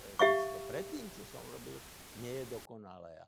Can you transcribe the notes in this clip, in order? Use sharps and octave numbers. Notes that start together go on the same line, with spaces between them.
G4 E5 F5 C#6